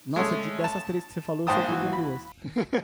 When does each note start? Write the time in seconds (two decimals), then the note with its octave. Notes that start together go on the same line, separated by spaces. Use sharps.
0.16 G#3 A3 C#4 G#4
0.64 A5
1.47 A#1 G#2 C5 G5 A5 D#6
1.68 E3 F#4
1.93 B5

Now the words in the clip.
Nossa, de- dessas três que você falou, eu sofro com duas.